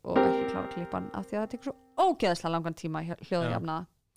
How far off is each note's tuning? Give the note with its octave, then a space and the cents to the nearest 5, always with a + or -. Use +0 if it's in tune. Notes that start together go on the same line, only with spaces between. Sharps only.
C4 +0 G4 +0 A#4 +0